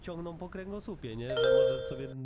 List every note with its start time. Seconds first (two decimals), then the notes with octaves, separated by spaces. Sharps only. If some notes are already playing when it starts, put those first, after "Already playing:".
1.30 D#5
1.37 A#4
1.44 C5